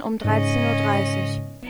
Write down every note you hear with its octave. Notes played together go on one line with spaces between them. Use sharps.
G#2 C#3 C#4 D#5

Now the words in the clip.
um 13.30 Uhr.